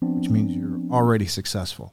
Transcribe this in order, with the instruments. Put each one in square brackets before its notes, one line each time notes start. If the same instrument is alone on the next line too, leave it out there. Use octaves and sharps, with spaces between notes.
[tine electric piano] F3 B3 C4 D4